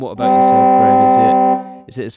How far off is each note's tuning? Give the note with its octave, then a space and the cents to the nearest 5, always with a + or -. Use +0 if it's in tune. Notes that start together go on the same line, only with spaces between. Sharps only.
G3 +0 C4 -30